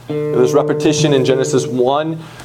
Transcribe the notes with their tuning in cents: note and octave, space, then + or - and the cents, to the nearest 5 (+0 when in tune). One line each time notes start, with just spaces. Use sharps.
D3 +35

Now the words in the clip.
There's repetition in Genesis 1